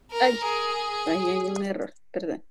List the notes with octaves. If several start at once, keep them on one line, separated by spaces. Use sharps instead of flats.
A#4
G#4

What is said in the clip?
Ay, ahí hay un error, perdón.